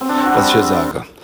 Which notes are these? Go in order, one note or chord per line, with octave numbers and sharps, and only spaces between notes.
C4
D4
C4
F#4
G3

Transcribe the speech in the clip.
was ich hier sage.